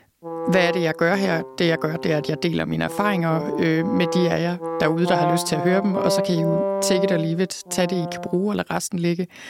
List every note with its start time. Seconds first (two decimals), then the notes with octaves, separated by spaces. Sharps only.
0.24 E3
1.12 C3
1.56 C3
2.87 E3
3.30 D3
3.74 E3
4.61 E3
5.05 F3
5.49 F3
5.92 G3
6.36 G3
7.67 F3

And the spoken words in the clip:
hvad er det, jeg gør her? Det, jeg gør, det er, at jeg deler mine erfaringer øh, med de af jer derude, der har lyst til at høre dem, og så kan I jo take it or leave it, tage det, I kan bruge, eller resten ligge.